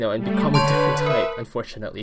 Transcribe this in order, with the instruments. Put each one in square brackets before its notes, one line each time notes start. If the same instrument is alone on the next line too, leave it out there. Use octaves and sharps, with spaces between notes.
[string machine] G3 A3
[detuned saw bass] D3 [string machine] B4 [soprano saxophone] C#5 [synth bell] A5 C6 G6
[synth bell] A#4 [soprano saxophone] E5